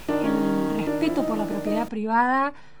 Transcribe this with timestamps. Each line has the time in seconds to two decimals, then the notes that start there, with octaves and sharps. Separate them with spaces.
0.08 D#3 D4
0.24 C#4
0.87 D#3 D4
1.03 E4
1.09 F3
1.19 E3 D#4
1.35 D4
1.50 D#3 D4
1.66 D#4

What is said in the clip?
el respeto por la propiedad privada,